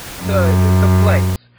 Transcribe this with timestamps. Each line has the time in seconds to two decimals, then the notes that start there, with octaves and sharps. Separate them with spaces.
0.23 F#2